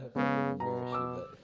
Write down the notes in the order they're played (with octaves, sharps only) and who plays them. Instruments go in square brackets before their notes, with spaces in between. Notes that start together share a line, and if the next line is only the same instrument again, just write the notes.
[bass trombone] C#3 [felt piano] G#3 B3
[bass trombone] B2 [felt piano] A#5
[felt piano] D6 E6